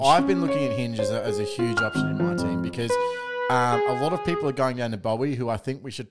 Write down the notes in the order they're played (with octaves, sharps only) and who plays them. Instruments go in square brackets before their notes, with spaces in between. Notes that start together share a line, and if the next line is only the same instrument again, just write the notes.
[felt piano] C#4
C#5
C5
G#4
F4
F6
G#1
F3
F2
[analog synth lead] B4
G#4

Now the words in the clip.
I've been looking at Hinge as a, as a huge option in my team because um, a lot of people are going down to Bowey, who I think we should